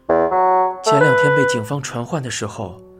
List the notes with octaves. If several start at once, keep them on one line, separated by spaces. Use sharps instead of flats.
E2
F#3
A3
B4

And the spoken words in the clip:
：“前两天被警方传唤的时候，